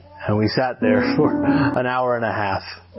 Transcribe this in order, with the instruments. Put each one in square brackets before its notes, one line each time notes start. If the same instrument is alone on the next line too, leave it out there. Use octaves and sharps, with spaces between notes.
[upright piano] B3
C#4
D4
C#4